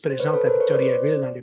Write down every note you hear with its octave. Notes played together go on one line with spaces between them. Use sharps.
C5
B4 C#5
A4 B4
A#4 C5
B4 C#5
C5 D5
C5 D5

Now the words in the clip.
présente à Victoriaville dans les